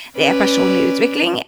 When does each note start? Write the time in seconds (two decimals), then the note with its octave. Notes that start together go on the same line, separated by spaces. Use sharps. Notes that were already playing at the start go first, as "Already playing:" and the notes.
0.17 C#4 B4 D5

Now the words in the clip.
det er personlig utvikling.